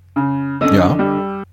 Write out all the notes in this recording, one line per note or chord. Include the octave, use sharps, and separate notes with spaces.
C#3
D3 C#4 D#5 E6
G3 G4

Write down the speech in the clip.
Ja.